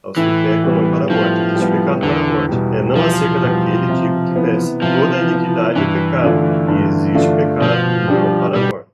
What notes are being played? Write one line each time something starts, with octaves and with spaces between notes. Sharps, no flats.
A2 E3
G3 B3
A2 F3
G3
B3
E2 D3
B2 G3
E2 F3
B2 G3
C3
E3 B3
C3 F3
E3 B3
G2 E3
D3 A3 D4 F4
G2
D3 A3 D4 F4
B2 F3
G3 D4 G4
B2 G3